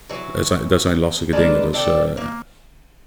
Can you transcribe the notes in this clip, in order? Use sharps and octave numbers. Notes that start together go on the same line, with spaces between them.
E3 F#3
D#3 G#3 A#3 D4 A4 B4
D4 A4 D5 G5
A#3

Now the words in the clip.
Dat zijn, dat zijn lastige dingen. Dus eh,